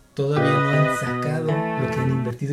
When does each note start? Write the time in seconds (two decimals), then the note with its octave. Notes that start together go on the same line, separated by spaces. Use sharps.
0.36 A#2 G4 B4 D#5
0.73 C3
1.07 B2
1.49 E3 A3